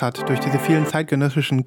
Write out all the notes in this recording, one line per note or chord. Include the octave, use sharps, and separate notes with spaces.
D3 A3 C4 G4
G4